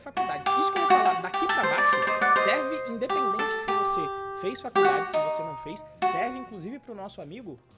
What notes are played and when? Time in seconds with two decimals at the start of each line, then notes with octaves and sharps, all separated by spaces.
0.17 F#4
0.46 G4
0.76 G4
0.90 F#4
1.05 F#4
1.34 G4
1.49 A4
1.63 C5
1.78 D5
1.93 C5
2.02 D5
2.07 C5 D#5
2.21 D5 F#5
2.36 C5 D#5
3.09 G4
3.39 A4
3.68 G4
4.76 G4
4.85 F#4
5.14 D#4
6.02 F#4